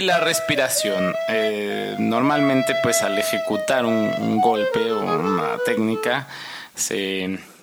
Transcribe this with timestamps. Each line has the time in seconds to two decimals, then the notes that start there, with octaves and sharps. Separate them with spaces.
0.09 E5
0.32 E5
0.54 D5
0.77 D#5
1.11 E5
1.69 F5
1.91 F5
2.13 E5
2.22 D#5
2.30 E5
3.50 D#5
3.85 E5
4.19 F5
4.30 F5
4.36 F#5
4.53 C5
4.70 A#4
4.87 A4
5.04 G#4
5.16 A#4
5.21 A4
5.39 A#4
5.56 B4
5.90 A4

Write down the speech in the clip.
la respiración. Eh, normalmente, pues al ejecutar un, golpe o una técnica, se